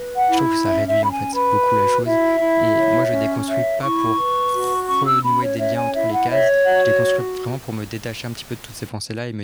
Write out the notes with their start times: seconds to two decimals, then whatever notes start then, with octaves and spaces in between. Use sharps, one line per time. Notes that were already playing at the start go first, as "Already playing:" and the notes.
Already playing: B4
0.16 F#5
0.29 E4
0.64 C#4 E5
0.87 E5
0.99 C#4 B5
1.10 G#5
1.34 B4 B5
1.70 F#4
2.05 E4 E5
2.41 E4
2.77 C#5
3.12 C#4
3.46 C#5 E5
3.82 E4 C#6
4.18 B4
4.52 F#4
4.88 C#4 C#6
5.05 E6
5.23 C#4 B5
5.42 C#5
5.59 C#5 E5
5.76 G#5
5.94 E4 E5
6.13 F#5
6.30 C#5 E5
6.65 F#4 F#5